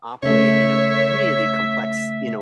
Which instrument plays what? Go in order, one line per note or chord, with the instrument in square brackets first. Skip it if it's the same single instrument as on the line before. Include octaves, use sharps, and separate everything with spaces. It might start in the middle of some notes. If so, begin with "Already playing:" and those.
[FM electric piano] C#3 A3 [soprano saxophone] C#5 [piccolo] E5